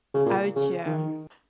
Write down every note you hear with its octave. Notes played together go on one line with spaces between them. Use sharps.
C#3
A#2
C#3
D#3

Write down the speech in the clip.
uit je.